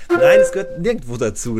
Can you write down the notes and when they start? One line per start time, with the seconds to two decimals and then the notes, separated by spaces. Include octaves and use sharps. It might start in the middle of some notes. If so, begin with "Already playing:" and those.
0.10 F4
0.20 C5